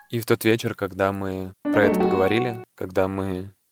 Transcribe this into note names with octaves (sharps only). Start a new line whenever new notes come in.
D4
D#4
A3
F#3
F#4